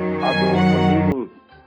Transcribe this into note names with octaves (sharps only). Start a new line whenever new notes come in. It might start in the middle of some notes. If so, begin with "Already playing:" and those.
Already playing: F#2 D#3 F#3
G#5
F#5